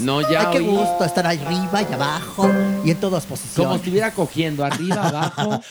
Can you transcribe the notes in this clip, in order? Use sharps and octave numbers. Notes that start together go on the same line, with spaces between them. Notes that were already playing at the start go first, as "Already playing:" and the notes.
D#5
F3
E3
D2
D6
G3 C5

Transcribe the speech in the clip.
No, ya Ay, qué oí. gusto estar arriba y abajo y en todas posiciones. Como estuviera cogiendo arriba, abajo.